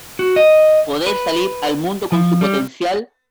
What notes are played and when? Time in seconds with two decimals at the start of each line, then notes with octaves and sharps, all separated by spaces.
0.19 F#4
0.36 D#5
1.07 B4
2.12 F3
2.41 G3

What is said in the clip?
poder salir al mundo con su potencial